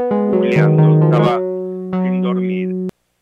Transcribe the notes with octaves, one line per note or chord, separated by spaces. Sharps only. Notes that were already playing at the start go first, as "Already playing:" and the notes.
Already playing: B3
G#3
F#3
D#3
D#3
F3
G#3
F#3
F#3